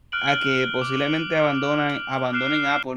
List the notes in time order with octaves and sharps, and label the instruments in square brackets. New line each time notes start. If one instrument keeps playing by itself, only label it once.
[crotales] F6 F#6 D7 F#7
D6 F#7
F6 F#6 C7 D7 E7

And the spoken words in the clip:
a que posiblemente abandonan, abandonen Apple